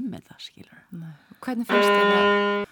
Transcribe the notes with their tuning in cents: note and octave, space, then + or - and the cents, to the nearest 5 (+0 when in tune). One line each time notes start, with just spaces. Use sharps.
G#3 -35